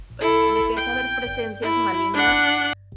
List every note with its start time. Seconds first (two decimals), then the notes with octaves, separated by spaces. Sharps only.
0.20 E4 A4
0.77 G5
1.62 E4
2.14 D4 F#5